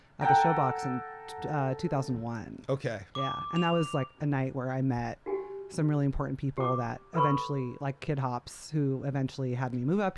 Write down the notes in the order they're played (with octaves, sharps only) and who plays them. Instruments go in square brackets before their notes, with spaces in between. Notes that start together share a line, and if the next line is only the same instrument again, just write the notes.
[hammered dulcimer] A4 F#5 G5 A#5
[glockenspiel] D6
F7
[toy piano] F#4 G4 G#5
G4 D6
A4 B4 B5 C#6